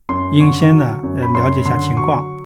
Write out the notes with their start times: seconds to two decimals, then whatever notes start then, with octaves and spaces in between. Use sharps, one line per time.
0.09 F#2 C6
0.40 D3 C#6
0.61 C#6
0.72 F#3
1.03 F#2
1.23 B5
1.35 F#2 C6
1.66 D3 C6
1.97 F#3 C#6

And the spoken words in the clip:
应先呢呃了解一下情况，